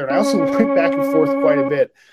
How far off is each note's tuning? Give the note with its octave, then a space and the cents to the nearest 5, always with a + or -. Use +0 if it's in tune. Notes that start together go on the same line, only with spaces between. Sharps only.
C#4 +0 C#5 +0